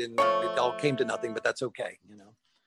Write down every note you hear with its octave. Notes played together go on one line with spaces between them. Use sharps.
F3 A3 C#5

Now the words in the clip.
and it all came to nothing, but that's okay, you know.